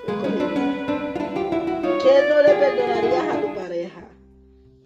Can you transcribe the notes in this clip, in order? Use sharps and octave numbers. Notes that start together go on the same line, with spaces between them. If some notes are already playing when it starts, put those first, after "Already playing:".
Already playing: B4
G#3 A#3
C#4 D#4
C4 D4
B3 C#4
C4 D4
F4
D4 E4
F4 G4
E4 F#4
E4 F#4
D#4 F4 C#5
D5
F4 G4 G#4
G4
F#4
F4
E4 F#4
D#4 F4
D4 E4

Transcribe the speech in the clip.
Escogí una. ¿Qué no le perdonarías a tu pareja?